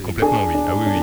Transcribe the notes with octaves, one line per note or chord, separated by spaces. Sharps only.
D4 G#4
D4
D4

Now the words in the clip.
complètement, oui. Ah oui, oui.